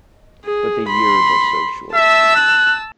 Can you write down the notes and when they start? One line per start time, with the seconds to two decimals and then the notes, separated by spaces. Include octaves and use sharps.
0.45 G#4
0.89 B5 C6
1.94 E5 A5 E6
2.36 F#6